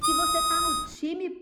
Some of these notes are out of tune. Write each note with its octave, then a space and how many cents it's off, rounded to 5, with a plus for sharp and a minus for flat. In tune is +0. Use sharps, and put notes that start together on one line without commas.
D#6 +15